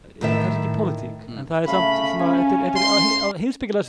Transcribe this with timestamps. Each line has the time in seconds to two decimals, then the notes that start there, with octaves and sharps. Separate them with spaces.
0.21 A2 D#3 E5
1.67 C#3 A3 F5 B5
2.19 C#4 G#5
2.76 C6